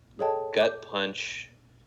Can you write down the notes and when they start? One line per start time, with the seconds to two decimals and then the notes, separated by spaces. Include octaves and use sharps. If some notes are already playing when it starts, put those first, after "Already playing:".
0.19 G#4 A4 C#5 D#5 G5 A5
0.61 D6 G6